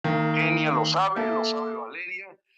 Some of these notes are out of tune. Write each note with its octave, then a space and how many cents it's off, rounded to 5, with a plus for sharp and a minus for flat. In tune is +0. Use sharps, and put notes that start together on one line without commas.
D#3 +5 A#3 -30 F5 -5
A#3 +0 A4 +0 E5 +0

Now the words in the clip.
Kenia lo sabe, lo sabe Valeria,